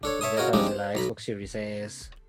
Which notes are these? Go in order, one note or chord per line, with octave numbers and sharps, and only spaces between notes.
D4 A4 C#5
C#5 E5 A5 C6 D#6
C#4 F4 F#4 G#4 A#4 D#5
F3 G3 G#3 C4 D4 D#4
C5
B1 A#5 B5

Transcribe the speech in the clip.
pues ya sabes, de la Xbox Series S,